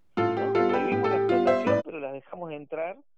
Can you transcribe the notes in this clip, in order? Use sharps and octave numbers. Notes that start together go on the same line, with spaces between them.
A2 F4 A4
G4
G3 B3 F4 A4
A4
G4 B4
A2 G4
A4
G4
G3 B3 F4
C5 E5
A2 B4 D5